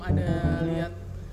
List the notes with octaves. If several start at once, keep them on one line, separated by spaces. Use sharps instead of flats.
F#2 D3
F#1 E3
E2 D3
E3